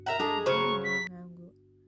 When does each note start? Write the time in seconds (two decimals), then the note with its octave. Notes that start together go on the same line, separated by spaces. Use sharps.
0.06 A#4 E5 F#5 A#5
0.19 G#3 D4 G#4 A4
0.46 C#3 F#3 C5 F5 C#6
0.83 B6